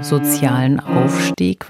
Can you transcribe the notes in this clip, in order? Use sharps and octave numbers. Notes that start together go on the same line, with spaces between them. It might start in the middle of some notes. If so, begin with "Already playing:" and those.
Already playing: D3
D4
C#4
D#3 F3 C#4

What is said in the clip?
sozialen Aufstieg.